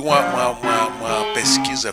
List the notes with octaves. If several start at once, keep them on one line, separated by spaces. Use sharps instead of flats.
F#2 A#2 F3
B2 E4 F#4
B2
G#3 A3
C3 A3